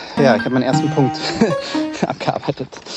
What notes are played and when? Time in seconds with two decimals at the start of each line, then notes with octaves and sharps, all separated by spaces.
0.17 A#3
0.39 G6
0.73 D#3
1.50 C#5
1.74 D#4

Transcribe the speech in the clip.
ja, ich habe meinen ersten Punkt abgearbeitet.